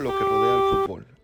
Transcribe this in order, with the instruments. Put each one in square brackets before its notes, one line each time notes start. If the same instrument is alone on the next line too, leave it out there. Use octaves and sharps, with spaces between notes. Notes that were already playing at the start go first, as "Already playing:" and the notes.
[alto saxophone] G4